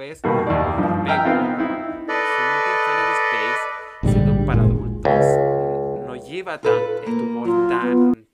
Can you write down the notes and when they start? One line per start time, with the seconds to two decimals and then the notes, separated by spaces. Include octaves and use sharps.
0.24 B2 D#3 G3 A#3 B3 F#4
0.47 D#2 E4 D5
0.77 G2 F3 D#4
1.08 E5 G5 G#5 A#5 F6
1.24 B3 C4 D#4 F4 F5
1.58 C4 D#4 E4
2.09 A4 B4 D5 D#5
4.03 A#1 G#2 D3 G3
4.51 D1 G#1 A#2 G#3
5.05 C#2
6.63 F4 A4 B4
7.06 A#3
7.45 F#3 F4
7.82 B3